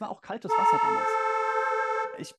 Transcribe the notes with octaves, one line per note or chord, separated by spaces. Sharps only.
A4 A#5
C5